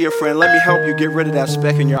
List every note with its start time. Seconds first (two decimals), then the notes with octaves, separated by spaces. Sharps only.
0.09 A#4
0.42 F5 G#6
0.68 D#3
1.48 D3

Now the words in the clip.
your friend, let me help you get rid of that speck in your